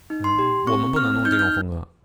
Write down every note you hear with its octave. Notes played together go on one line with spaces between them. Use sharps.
D#4
C6
G4
C4 C#6
C4 F6
D#4 G6
F6
G6